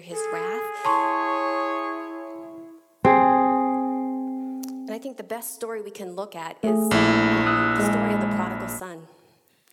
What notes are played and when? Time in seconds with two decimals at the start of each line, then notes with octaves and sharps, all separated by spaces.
0.12 G#4 A4
0.85 E4 C#5 A5 C6 C#6
3.04 C4 G#4
6.64 A3 G#4
6.91 A#1 E4
7.46 D#6 E6 F#6
7.79 G#3 G#4